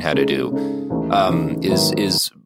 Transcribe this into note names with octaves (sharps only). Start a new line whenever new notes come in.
C#3 G#3 D#4 A4
C#3 G#3 D#4 A4
D#2 C#3 E3 A3 D#4
D#2 C#3 E3 A3 D#4
G#2 D#3 F#3 B3 E4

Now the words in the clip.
how to do um, is is